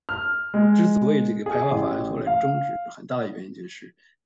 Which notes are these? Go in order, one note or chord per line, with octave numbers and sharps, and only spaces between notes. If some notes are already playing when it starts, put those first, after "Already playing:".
F6
G#3
G#4
A1
F5